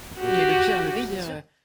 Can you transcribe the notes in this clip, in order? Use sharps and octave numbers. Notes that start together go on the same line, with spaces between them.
F#4 G4